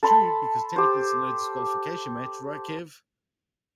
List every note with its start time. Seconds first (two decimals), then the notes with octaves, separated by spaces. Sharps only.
0.03 A4 A5 B5 C6
0.76 G4 C5